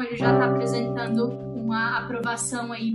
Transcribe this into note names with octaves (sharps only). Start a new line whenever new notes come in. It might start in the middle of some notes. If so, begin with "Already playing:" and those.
C3 G3 C#4 G4 D5 E5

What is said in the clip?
ele já está apresentando uma aprovação aí